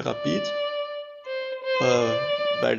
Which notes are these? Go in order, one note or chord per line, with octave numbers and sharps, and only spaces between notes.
D5
C5
C5
D5